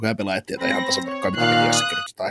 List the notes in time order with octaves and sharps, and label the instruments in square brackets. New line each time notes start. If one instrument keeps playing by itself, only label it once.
[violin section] C4 B5 A#6
C#5
[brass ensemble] A#2 D#3 [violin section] F5 F#6 C7
[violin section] D#6 F#6